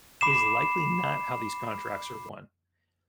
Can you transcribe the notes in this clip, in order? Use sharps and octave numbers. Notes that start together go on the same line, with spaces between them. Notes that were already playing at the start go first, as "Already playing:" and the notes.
B5 D6 C7 E7